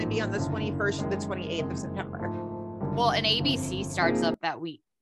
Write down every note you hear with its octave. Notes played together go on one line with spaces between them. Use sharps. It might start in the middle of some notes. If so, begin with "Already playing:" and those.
Already playing: A1 G#2 F3 A#3 D#4
F#1 F#2 D3
F#2 D#3 G#3
F#1 F2 C3 D#3 G#3
G#2 F3 A3
F#1 F#2 D3 G3
G1 F2 C3
C3 F3 A#3 D#4 G#4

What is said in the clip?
to be on the 21st or the 28th of September. Well, and ABC starts up that week